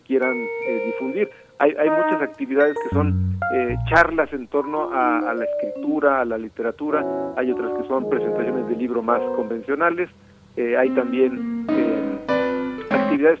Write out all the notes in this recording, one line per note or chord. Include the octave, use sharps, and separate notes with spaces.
A#4 C#7
C5 D7
D#4
A#6
A#4
F#2
F5
A#1
B5
F4
D#4
C5
D5
C5
C#4
B2 F3 C#4 E4 F#4
D4 F#4
D#3 F3 G#3
B3 F#4 A#4 C5
C4
A#3
B3 C#4 D#4 B4
C4 B4 D5 G5 A5
A4
G#3 A3 C4 C#5 F5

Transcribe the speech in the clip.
quieran eh, difundir. Hay, hay muchas actividades que son eh, charlas en torno a, a, la escritura, a la literatura, hay otras que son presentaciones de libro más convencionales, eh, hay también em, actividades